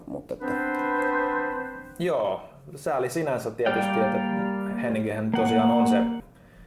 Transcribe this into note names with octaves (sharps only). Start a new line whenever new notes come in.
B3 C4 D4 B4 C5
G3 A#3 D5 F5 G5
A#3 F#5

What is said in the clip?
mutta että... Joo, sääli sinänsä tietysti, että Henningihän tosiaan on se,